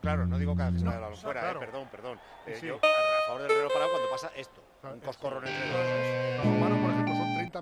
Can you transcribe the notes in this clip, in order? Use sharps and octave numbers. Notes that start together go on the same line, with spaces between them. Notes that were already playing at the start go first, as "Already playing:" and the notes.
F2
D#5
A4
C5
D3 G4
B2 C5
A#2 G#3 D4
G5